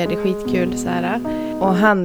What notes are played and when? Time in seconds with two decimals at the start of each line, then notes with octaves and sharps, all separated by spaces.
0.05 G#3
0.45 B2
0.85 B2
1.25 D#4
1.64 G#3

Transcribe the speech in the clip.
hade skitkul så här. Och han,